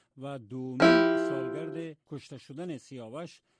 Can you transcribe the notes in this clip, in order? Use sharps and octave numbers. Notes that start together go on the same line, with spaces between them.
F3 E4 G4